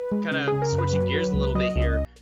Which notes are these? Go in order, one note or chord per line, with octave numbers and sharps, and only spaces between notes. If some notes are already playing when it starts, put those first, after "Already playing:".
Already playing: B4
G#3
C#3
C#3 G#4
A#4
F#2
B4
F#3
F#3
C#2
F#3 D#5
C#2